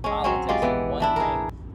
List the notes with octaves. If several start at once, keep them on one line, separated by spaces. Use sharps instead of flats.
G#3 C#4
F#3 C4 C#4
G#3 F4 G4 D5
E3 B3
E3 D4 E4
G#4 A#4